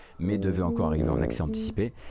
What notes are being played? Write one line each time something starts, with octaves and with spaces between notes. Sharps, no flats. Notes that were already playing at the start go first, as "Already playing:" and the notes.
G2
A#3
A#1
A3